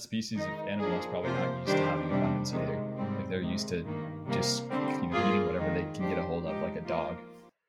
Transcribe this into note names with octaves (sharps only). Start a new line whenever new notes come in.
D#3 G#3 D#4
F3 A#3 D4 G#4
C3 F3 A#3 F4 C5
D#3 G3 D4 G4 C5
F2 C3 G3 D4
C3 D#3 G#3
G#2 G3 C4
C3 D#3 G#3
G2 D#3 A#3
C3 G3 A#3
D3 G3 C4
G2 F3 A#3 F4 G#4
F2 D#3 G#3
F3 G#3 D4 G4 C5
F3 G#3 D#4 G4
F3 A#3 F4